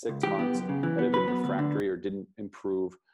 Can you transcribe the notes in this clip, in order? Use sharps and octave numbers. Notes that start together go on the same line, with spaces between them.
C#2
E3 G4
B3
F#2
C#3
E3
B3
F#3 B4
B3
D2
D3